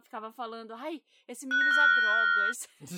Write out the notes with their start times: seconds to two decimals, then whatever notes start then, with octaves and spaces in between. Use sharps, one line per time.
1.51 F#6
1.61 A#6
1.71 F6
1.81 F#6